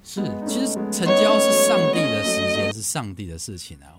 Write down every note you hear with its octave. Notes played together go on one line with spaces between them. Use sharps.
G#3 B3
D#4
A3 C#4
G#3 B3
B3 D#4 C#5
D#4
A3 C#4
F#3 A3
G#3 B3
A3 C#4 D#5
F#3 A3
F#3 A3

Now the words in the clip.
是，其实成交是上帝的时间，是上帝的事情啊。